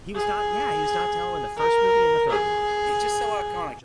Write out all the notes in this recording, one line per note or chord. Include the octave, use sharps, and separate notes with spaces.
G#4
A#4
G#4